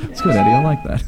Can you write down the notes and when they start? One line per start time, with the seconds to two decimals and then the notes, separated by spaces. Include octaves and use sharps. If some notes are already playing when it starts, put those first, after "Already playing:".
0.19 E6
0.28 E5
0.37 G#5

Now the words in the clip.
It's good, Eddie. I like that.